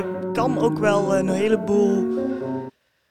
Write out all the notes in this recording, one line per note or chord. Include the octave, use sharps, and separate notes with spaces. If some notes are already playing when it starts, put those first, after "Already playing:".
Already playing: F#3
F#3
D#3
D#3
F#3
C4
A3
A3
A#3
F#4
C4
C3